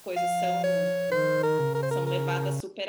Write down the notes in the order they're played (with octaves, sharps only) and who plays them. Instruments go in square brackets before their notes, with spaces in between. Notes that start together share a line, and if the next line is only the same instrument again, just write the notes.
[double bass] F3 [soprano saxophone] F5
[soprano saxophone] C#5
[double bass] D#3 [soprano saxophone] C5
[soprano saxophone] A#4
[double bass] C#3
[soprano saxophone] A#4
C5
A#4
A#4